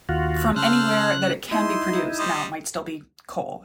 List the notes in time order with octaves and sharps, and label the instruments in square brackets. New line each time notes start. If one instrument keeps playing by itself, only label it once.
[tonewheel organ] D#2 F4 F#4
[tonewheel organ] C#3 F#6 [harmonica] A4 C5 F6
[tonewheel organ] D#4 E4 [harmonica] C6
[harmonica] G3 C5 D#5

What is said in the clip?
from anywhere that it can be produced. Now, it might still be coal.